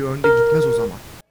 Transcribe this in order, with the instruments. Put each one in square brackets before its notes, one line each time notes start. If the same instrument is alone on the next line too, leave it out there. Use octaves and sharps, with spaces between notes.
[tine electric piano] A#4